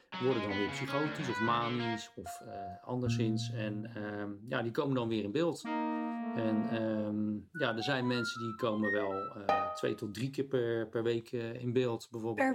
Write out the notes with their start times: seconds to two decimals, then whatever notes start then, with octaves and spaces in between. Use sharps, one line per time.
0.14 F#3
0.31 G#3
0.51 B3
0.69 C#3
0.88 C#4
1.04 D2
1.19 F#2
1.30 B4
1.47 D2
1.62 D3
1.80 A#3
2.26 F5
3.06 A#2
5.64 A#3 D#4
6.16 A3
7.55 F#6
7.80 F#5
8.01 B5
8.14 F6
8.35 E6
8.59 C6
8.70 C6
8.83 A#6
8.97 E5
9.10 E6
9.49 D#5 G5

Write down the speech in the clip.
worden dan weer psychotisch of manisch of uh, anderszins. En uh, ja, die komen dan weer in beeld. En um, ja, er zijn mensen die komen wel uh, twee tot drie keer per, per week uh, in beeld bijvoorbeeld.